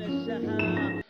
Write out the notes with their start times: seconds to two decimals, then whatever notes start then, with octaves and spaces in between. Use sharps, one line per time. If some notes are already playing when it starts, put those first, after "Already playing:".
Already playing: F3 F7
0.08 C#4
0.26 A#3
0.43 G#2
0.59 F3 E7
0.77 C#4 A#6